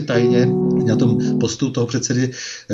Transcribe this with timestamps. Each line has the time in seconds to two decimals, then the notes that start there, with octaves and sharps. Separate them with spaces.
0.14 D3 F#4
0.30 F#3 B3
0.47 D3
0.62 F#3 B3
0.78 D3
0.93 G#3 B3
1.10 D3
1.25 G#3 B3